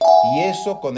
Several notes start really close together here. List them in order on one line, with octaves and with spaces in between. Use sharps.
E5 G#5 F#5